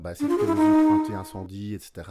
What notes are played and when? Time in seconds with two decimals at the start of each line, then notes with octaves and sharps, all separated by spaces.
0.20 D4
0.29 F4
0.38 G#4
0.47 E4
0.56 D#4